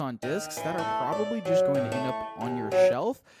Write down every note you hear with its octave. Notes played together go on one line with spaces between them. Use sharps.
D#3
E3
A3
D5
F#3
A2
A3
D#2
F#3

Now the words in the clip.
on discs that are probably just going to end up on your shelf.